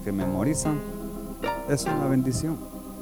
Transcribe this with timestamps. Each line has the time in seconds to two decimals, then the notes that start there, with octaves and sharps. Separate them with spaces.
0.21 C2
0.65 G#3
1.44 A#4 D5 A#5
1.86 A#2 D#3 F4 G4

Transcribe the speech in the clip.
que memorizan, es una bendición.